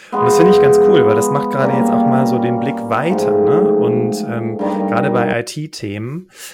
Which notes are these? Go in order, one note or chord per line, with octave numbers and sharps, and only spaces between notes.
F3 G#3 B3
A#2 G3 A#3 C#4
G#2 F3 A3
G2 D#3 G3